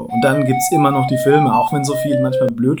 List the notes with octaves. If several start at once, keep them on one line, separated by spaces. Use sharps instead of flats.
F#5
D#5
F#5
G5
F#5
D#5
G5
A5
F#5
D#5
D5
C5